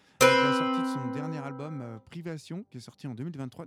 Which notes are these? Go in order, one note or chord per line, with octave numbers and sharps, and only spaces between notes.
C4 B4